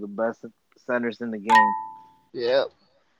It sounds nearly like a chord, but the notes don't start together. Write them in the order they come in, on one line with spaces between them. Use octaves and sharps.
A5 B5 A#6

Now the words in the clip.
the best centers in the game. yeah,